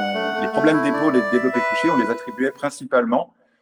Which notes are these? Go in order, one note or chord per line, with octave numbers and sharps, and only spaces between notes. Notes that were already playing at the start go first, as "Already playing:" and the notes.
Already playing: F#5
A3
A3
A3
E4
D5
D5
E5
B4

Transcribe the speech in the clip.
les problèmes d'épaule et de développé couché, on les attribuait principalement